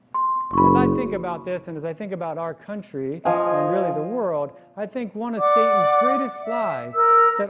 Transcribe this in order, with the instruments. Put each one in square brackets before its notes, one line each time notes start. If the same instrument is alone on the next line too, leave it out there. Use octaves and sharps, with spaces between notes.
[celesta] C6
[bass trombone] F#1 [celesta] B5 C#6
[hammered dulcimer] F3 G#5 [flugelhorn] D#5
[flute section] D5 F#5 D6
E5
A#4 E6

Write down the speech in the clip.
As I think about this and as I think about our country and really the world, I think one of Satan's greatest lies that